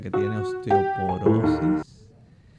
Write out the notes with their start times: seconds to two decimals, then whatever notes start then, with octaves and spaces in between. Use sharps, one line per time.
0.13 F#4
0.71 G4
1.09 G#5
1.26 A2
1.43 D#2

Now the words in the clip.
que tiene osteoporosis,